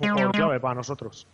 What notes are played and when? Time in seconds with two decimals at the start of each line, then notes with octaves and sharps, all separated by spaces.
0.03 G#3
0.17 G3
0.34 G#3